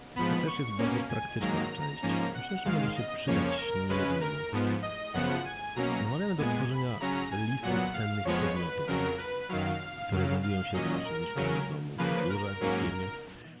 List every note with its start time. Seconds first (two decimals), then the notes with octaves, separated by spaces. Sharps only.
0.16 G#2 F3 B3 B5
0.47 C#6
0.78 B2 A#3 C#4
1.09 G#5
1.40 G#2 D#3 F#3 A#3 A#5
1.71 A#5
2.03 G#2 F3 A#3 C#4
2.35 F#5
2.65 G#2 D#3 G#3 F5
2.96 D#5
3.27 F2 C#3 F3 A#3 C#4 C#5
3.58 A#4
3.89 C#3 G#3 C#4 B4
4.21 A#4
4.52 G#2 F3 B3
4.82 D#5
5.13 F#2 C#3 F3 B3 F#5
5.45 G#5
5.76 B2 F#3 A#3 C#4 A#5
6.38 A#2 G#3 B3 G#5
6.70 B5
7.00 C#3 F#3 C#4 A#5
7.31 G#5
7.62 A#2 F#3 B3 F#5
7.94 F5
8.25 F2 F3 G#3 B3 C#5
8.56 B4
8.87 F2 C#3 F#3 A#4
9.18 B4
9.49 F#2 D#3 F#3 F5
10.12 F#2 C#3 F#3
10.43 F5
10.74 A#2 F#3 C#4 D#5
11.05 A#4
11.35 C#3 F#3 C#4 A#4
11.98 C#3 F3 A#3 B4
12.30 A#4
12.60 G#2 F#3 A#3 C#4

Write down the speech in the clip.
To też jest bardzo praktyczna część. Myślę, że może się przydać niejednemu. Namawiamy do stworzenia listy cennych przedmiotów, które znajdują się w naszym mieszkaniu, domu, biurze, firmie.